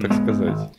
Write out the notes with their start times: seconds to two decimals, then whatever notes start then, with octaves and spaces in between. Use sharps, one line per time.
0.10 A#1 G#3 B3
0.29 G#2
0.47 G#1